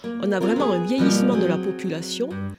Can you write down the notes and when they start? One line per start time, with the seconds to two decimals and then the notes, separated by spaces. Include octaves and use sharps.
0.04 A#3
0.41 C4 C#4 F4 A#4
0.56 B3 G#4
0.98 B2 F3 G3 A#3
1.32 F#3 C4 F#4 G#4
2.30 G2